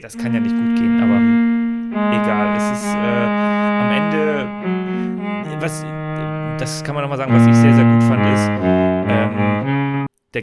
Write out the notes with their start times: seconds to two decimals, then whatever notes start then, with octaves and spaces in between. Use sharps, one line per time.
0.16 A#3
1.93 G#3
2.83 G#3
4.61 F#3
4.90 A#3
5.20 G#3
5.50 D#3
7.28 A#2
8.17 G#2
8.61 F#2
9.06 G#2
9.35 G#2
9.65 C#3